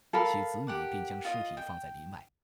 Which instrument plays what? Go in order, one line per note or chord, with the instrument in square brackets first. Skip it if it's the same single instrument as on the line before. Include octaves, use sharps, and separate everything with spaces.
[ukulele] A4 A#4 [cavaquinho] F5 A5 B5
[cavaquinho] G4 F#5 D6
F4 D#5
G5